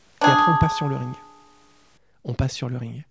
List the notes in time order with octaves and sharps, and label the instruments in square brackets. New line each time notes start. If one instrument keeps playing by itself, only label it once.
[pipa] D4 G#4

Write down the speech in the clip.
Et après, on passe sur le ring. On passe sur le ring.